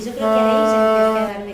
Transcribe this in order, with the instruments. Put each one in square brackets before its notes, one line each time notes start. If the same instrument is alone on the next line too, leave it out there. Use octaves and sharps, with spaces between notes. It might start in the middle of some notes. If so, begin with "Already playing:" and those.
[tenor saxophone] A3